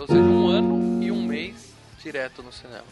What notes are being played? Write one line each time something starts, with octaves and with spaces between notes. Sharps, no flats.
F#2 F#3 A#3 F4 G#4 A#4